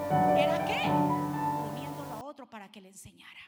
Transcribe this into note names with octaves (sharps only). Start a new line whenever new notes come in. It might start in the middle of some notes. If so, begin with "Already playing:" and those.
Already playing: G2 D5
G2 F#3 F#5
D5
E5
G5
G2 D3 F#3 A5
B5
A5